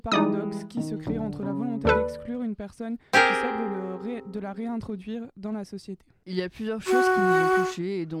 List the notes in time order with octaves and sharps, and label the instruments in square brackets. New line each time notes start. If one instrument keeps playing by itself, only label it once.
[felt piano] E3 G3 G#3 [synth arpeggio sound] D#4 D5 D#6
[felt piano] D#3
[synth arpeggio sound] B1 [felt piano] D3
[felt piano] C#3
[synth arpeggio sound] D#2 A4 B4 [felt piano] D5
[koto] C4 G4 G#4 A#4
[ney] F#4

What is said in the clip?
paradoxe qui se crée entre la volonté d'exclure une personne puis celle de, de, la réintroduire dans la société. Il y a plusieurs choses qui nous ont touchés et dont